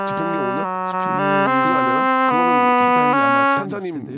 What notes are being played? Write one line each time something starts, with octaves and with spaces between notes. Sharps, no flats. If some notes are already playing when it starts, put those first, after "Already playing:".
Already playing: G3
F#3
F#3
G3
C4
B3
C#4